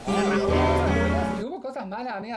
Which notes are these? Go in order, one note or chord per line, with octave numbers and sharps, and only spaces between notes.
G3 G#3 G4
E2 G2 B2 D3 C5
F#3 A3 C#4